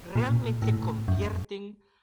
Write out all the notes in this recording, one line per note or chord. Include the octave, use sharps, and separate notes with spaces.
A#2
A2
F#2